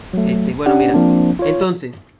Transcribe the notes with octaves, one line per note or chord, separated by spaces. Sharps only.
F#3 A3
C#4 D4 G4 D5 F#5
F3 A#3 C4 D4
F4 C#5